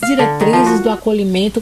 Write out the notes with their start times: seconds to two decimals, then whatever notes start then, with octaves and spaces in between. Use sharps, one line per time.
0.03 F5
0.19 D3
0.41 D#3
0.53 F3
0.66 F#4